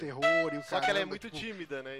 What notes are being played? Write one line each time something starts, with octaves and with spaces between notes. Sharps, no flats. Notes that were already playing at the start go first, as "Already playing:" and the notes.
E5
F#5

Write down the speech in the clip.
terror e o Só que ela é caramba, muito tipo, tímida, né?